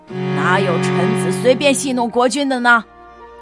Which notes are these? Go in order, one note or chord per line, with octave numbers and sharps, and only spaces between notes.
C#3 F#3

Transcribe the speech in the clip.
哪有臣子随便戏弄国君的呢？”